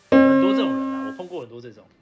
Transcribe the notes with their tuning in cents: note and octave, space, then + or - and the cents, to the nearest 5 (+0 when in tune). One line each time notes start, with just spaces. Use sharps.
C4 +40 D#5 -45